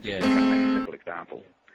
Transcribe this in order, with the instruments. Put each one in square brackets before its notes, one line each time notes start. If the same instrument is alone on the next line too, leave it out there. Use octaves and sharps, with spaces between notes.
[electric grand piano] G#3 A3 C4